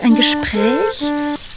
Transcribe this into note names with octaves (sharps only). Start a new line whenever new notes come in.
D4
A4 C5
D4